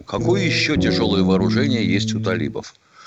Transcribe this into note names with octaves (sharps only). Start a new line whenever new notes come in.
A#2 E3
F#2 E3 F#3
A2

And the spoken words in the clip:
Какое еще тяжелое вооружение есть у талибов?